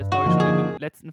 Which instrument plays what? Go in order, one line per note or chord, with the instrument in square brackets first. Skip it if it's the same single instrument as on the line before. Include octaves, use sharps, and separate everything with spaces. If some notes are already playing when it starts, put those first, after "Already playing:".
Already playing: [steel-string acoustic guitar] G2
[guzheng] F#4
[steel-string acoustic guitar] D3 F3 A#3 D#4
[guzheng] G#4